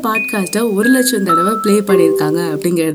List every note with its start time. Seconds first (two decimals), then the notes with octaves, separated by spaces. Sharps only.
0.15 D#7
0.83 G#6
1.29 E6
1.89 G4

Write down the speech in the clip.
பாட்காஸ்ட்டை ஒரு லட்சம் தடவை ப்ளே பண்ணியிருக்காங்க அப்படிங்கிறது